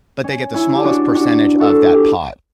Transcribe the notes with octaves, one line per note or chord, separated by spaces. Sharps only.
C#4
C#4 E4
G4
D4 F#4
D4 F#4
F#4 A4
G4